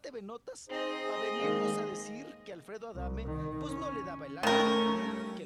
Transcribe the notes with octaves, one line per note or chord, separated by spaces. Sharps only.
C4 D#4 G#4 C5 D#5
G#4
D#3 G#3 A#3
C2
D#3
C#4
D#3 A3 C#4 A#4